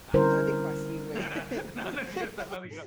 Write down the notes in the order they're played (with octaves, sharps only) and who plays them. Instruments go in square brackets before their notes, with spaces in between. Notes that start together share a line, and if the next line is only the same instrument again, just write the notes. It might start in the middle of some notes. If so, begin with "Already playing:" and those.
[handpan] D3 G3 C#4 E4 A#4 C5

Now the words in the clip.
Nah, no, dijo así, güey. No, no es cierto, no dijo.